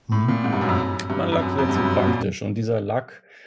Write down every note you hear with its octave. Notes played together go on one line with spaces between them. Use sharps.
A2
A#2
G#2
G2
F#2
F2
G2
F2
F#2
F2
G2
F#2
G2
B2
A#2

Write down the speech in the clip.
Mhm. Man lackiert sie praktisch und dieser Lack